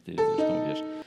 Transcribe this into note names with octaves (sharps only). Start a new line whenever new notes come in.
A4
D#4